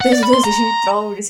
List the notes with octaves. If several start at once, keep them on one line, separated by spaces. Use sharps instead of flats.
F#5
D5
B5
C6
A#5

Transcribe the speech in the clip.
das, das ist mein Traum, das